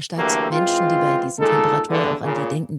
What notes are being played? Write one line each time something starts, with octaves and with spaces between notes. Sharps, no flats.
D3 E3 F#3 A3 A#3 G4
E3 G#3 C4 F4
A#2 G#3 D#4 A4
E2 G2 D3
A#2 C#3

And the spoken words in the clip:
Stadt Menschen, die bei diesen Temperaturen auch an die denken,